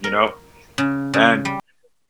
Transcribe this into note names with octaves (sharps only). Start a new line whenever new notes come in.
A#4
C#3
C#3
G3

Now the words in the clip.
you know. And